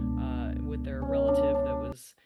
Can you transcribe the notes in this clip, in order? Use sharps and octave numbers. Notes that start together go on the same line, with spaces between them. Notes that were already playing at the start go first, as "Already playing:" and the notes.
Already playing: C#2 B2 G#3 B3 D4
C#4
D4
D4